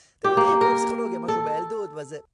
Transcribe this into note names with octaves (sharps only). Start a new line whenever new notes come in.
G4
A#3
A#4
A4